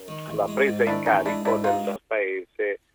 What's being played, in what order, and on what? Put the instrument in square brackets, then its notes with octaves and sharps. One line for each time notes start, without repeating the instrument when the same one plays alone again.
[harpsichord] D#3
A1
G#3
G#2
[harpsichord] D#3 [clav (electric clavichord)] D4 E4
[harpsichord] A1 [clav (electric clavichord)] C#4 D#4
[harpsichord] G#3 [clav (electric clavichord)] D4 E4
[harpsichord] G#2 [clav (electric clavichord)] D4 E4
[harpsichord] G#3 [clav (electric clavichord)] D#4 F4